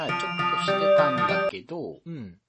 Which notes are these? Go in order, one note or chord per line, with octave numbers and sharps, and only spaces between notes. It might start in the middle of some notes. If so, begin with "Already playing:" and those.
Already playing: F7
F3 D7
F3 D#6
G3 G6
F3 G6
F3
G3 D7